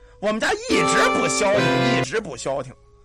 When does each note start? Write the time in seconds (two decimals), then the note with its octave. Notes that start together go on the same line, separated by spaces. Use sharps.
0.70 C4 G4 A4 D5
1.54 C3 F4 B4 C5